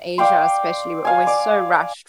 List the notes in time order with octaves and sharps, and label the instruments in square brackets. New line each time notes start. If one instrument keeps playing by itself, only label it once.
[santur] D5 F5 G5 C6
F5 G#5
D5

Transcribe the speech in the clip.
Asia, especially, we're always so rushed